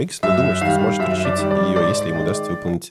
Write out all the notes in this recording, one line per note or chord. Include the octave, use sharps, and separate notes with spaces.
F#2 E5
D#3 G3 F5
F#2 E5
D5
D#3 G3
D5
G#2 D5
D#3 G#3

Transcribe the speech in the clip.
X, но думает, что сможет решить ее, если ему удастся выполнить